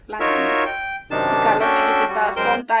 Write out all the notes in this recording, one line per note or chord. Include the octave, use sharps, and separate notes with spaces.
D#4 F4 F#4 A#4 C#5 E5
G5
F#2 C3 D#3 D4 D#4 A5
C#4 D4 F#4 A4 E5 G5
G3 F#4
F#2 G#3 A#4 C5 G5 G6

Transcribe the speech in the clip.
plana, ¿no? Si Carlos me dice, estás tonta,